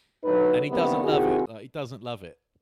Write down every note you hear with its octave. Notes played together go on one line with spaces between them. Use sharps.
D2 A2 F#3 D#4 B4
G2 C3 D#3 G3 A#3 B3
C3 D#3 E4 F#4 G#4